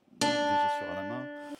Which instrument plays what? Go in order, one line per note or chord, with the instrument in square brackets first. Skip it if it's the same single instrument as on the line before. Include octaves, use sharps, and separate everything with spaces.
[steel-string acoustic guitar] D4